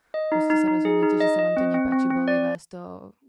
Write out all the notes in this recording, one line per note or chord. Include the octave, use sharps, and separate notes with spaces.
D#5
D#4
D#4
D#4
G#4
D#4
D#5
D#5
C4
C4
C4
C4
D5